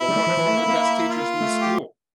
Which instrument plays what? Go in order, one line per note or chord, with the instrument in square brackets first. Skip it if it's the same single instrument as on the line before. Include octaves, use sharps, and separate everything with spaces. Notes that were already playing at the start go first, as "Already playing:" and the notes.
Already playing: [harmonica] E4
[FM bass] G3
A3
F3
E3
A3
A#3
A#3
[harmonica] F4
[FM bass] A3
[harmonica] G4